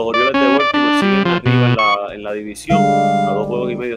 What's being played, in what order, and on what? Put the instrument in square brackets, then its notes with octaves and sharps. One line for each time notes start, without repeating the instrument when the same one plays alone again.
[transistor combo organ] D5
C#4
D5
D4
G3
F3
B2
C#6
[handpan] D3 G3 G#3 [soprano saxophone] F5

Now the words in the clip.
Orioles de Baltimore siguen arriba en la, en la división. A dos juegos y medio